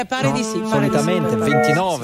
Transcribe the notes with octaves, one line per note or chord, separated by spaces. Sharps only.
A3
A4
A#4 D#5 F#5